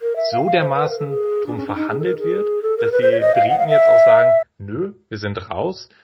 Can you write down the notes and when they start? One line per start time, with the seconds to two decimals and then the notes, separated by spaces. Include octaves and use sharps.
0.02 A#4
0.16 E5
0.32 F5
0.46 F5
0.61 C5
0.71 C5
0.75 B4
0.90 A#4
0.99 A4
1.08 G#4
1.46 D4
1.57 C#4
1.67 D4
1.75 D#4
1.90 G#4
2.00 A4
2.04 A#4
2.19 G#4
2.62 A4
2.77 A#4
2.92 B4
3.02 C5
3.11 C#5
3.21 D#5
3.35 F5
3.49 F#5
3.59 F5
3.68 E5